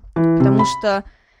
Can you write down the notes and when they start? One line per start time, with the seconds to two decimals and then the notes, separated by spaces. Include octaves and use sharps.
0.16 E3
0.40 C3
0.59 B5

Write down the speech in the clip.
Потому что,